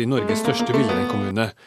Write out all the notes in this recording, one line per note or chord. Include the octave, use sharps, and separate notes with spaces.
G#3
A3
A#3
A#3
A3
B3